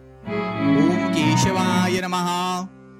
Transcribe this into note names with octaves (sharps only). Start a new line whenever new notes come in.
A2 F#3 A3 E4 G#4
A2 E3 G#3 C#4 E4
F#3 C#4 E4
B2 F#3 B3 D#4
A2 F#3 B3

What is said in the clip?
ओम केशवाय नमः.